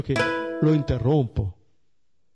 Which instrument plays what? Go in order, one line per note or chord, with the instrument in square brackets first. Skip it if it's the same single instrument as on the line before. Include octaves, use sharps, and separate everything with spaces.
[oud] E4 B4